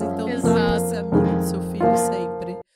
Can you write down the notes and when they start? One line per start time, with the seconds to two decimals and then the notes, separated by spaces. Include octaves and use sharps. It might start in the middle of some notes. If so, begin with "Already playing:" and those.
Already playing: F#2 F3 G#3 C#4 F4
0.43 F2 F3 A#3
1.12 F2 D#3 G#3
1.80 F3 A#3 F4